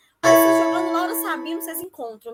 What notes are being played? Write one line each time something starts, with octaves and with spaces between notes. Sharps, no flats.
E4 A4 C#5 E5 B5